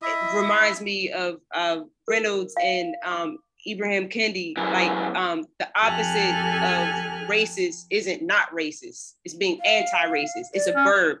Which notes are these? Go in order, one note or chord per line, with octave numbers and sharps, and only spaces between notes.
E4 D#5 E5 D#6
A#4
F5
D6
F#2 E3
F2 G4 A4 G#5 F6 F#6
F5
D5
C#4